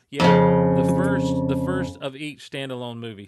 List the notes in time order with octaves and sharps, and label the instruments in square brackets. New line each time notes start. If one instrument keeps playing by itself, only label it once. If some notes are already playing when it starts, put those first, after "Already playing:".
[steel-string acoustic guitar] F2 C#3